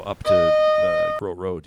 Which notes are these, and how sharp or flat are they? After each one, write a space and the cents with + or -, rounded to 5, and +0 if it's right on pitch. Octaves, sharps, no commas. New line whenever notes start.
D#5 -20